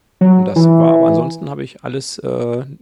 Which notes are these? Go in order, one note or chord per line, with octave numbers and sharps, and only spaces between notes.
F#3
E3